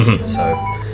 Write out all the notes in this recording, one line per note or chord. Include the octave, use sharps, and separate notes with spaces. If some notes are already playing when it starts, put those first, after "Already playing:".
A3
G5
B5
C#7